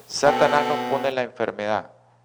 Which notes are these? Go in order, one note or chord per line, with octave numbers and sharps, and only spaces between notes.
B2 C4 A4 F#5 G5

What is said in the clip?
Satanás nos pone la enfermedad.